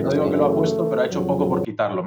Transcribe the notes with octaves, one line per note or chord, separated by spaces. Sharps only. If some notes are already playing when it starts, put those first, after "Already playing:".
Already playing: F#2 C#3 E3
A3
F2 C#3 F#3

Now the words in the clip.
No digo que lo ha puesto, pero ha hecho poco por quitarlo.